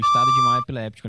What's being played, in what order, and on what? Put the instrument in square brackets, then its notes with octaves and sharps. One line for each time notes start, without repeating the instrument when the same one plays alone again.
[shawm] D6